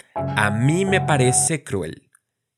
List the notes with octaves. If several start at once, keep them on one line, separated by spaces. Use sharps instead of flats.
F#2 C#3 G#3 E5 G#5
F#2 C#3 G#3 F#5
F#5
F#5